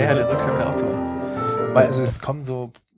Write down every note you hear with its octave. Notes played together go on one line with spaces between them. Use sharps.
F1 D5
F2 D3 A3 D4 C5
F2 A#4
C3 G3 D4
F2
C3 G3 D4
A#1 A4
A#2 G3 D4 A#4
A#1 C5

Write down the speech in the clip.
ja, ne? den Rückstand wieder aufzuholen. Weil also es kommen so,